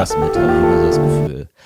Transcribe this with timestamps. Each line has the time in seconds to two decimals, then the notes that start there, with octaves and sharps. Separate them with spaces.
0.10 A4
0.22 G4
0.35 D#2 D#3 A3 F4
0.49 G4
0.63 A4
0.91 D#2 D3 A3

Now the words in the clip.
was mit, habe ich immer so das Gefühl.